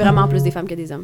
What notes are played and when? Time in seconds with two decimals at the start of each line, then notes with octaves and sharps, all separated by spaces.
0.03 G#3
0.09 D3
0.16 C#3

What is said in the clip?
vraiment plus des femmes que des hommes.